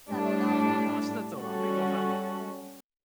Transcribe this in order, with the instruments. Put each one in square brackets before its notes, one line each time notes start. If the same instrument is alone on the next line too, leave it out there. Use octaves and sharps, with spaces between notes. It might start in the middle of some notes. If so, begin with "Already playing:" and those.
[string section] A2 G3 D4
G3 C#4 F#4 A4